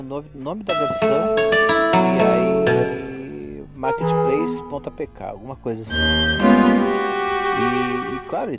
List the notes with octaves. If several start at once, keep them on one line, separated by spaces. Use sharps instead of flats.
E5
A3
C#5
D5
E4
F#3
A3
B2
A#4
E3 G#4
B3
D#2 G6
G3 G#3 A#3 B3 C#4 F4
F#4 G4